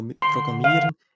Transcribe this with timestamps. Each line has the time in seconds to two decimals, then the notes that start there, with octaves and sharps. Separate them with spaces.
0.22 D3 C6
0.64 F5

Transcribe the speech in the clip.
programmieren